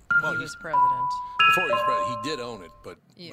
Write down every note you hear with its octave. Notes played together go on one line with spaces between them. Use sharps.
F6
B5
E6 G#6 D#7 F7
D5 C6